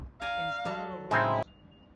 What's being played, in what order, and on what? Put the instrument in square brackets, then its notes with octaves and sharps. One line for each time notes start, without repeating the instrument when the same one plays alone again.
[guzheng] D5 G#5 A#5 [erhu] F5
[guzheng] F#3 A4
[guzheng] A2 C#3 C#4 [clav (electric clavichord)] G#3 C4 D#4 [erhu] E4